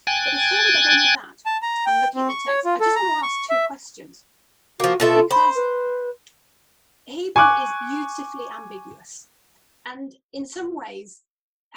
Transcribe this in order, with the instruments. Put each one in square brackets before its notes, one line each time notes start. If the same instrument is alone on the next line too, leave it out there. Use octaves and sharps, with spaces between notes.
[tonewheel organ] G5 G#5 F#6 G#6 A6
[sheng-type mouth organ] A5
A#5
G5
C4
C#6
C#5
F4
A4
A#5
C#6
E5
[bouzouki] F3 A#3 [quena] F#4
[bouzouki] B2 A4 E5 [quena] F4
[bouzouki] C5 [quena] B5
[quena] B4
[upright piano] G#5 C#6 D6 F#6